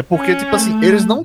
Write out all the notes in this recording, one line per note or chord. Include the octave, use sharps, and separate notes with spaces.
C#4
A3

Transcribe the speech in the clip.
porque, tipo assim, eles não